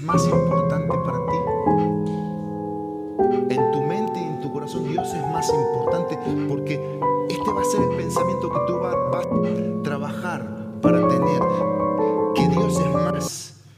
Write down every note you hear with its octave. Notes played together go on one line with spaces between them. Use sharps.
D6
E2 C3 F3 G#3 C#5 C#6
C5 C6
C#5 C#6
C5 C6
B4 B5
B4 B5
A4 A5
G#2 E3 G#3 G#4 G#5
B2 G#3 G4 G5
A4 A5
B2 G3
F#5
G5
G#5
A5
A#4 A#5
C5 C6
G2 D3 G3
B4 B5
B5
C6
B4 B5
F2 C3 F3 G#3 B4 B5
C5 C6
C#6
D5 D6
B4 B5
C#5 C#6
C5 C6
A2 F3 G#3 C#5 C#6
G#2 F3 G#3 D5 D6
C#5 C#6
B4 B5
C5 C6
C#5 C#6
C#5 C#6
A4 A5
A4 A5
F2 D3 G3 G#4 G#5
C5 C6
C#5 C#6
D5 D6